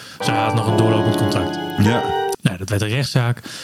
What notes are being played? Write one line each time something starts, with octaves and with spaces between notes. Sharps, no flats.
G2 D3 B4 D5 G5 B5
F3 G#3 C#4 D4 E4 G#4 C#5 F#5
G4 A4 A#4 F#5 A#5 G6